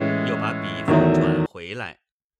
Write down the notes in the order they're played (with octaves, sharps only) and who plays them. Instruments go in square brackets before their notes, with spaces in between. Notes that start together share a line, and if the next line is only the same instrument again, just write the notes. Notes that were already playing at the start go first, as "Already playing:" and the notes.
Already playing: [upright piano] A2 E3 G#3 C#4
E2 D#3 F#3 A3 E4